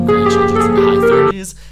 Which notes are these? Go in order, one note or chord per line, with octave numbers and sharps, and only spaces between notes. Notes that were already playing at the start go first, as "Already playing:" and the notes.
Already playing: F#2 C#3 F3 A#3
G#4
G4
A4
G#4
G4
A#4
G4 A4